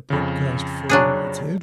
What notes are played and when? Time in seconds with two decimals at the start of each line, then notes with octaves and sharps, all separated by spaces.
0.10 F2 C#3
0.89 F#3 D4 G#4